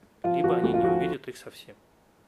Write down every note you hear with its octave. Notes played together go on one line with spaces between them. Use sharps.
F3 F4
F3 F#4
D2 F#4
F4
F3 F#4